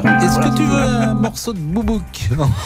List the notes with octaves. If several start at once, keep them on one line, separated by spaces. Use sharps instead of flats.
C3 A3 B3 C4 B4 G5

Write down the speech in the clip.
Boubouk. Est-ce Voilà, que tu veux un morceau de boubouk?